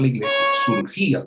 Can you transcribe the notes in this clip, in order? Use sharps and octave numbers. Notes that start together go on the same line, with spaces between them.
C#5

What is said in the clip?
la iglesia surgían